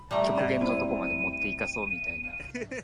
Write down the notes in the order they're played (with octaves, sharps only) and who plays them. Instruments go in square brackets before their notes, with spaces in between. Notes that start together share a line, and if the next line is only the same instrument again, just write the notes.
[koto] G3 A3 A#5
[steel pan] C4 E4 [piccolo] D#7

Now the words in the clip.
極限のとこまで持っていかそうみたいな、はい、